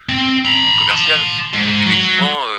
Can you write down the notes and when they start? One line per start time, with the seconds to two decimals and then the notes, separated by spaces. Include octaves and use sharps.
0.09 C4
0.45 A#5 B5
0.88 A5 C6
1.54 G#2
1.86 F#3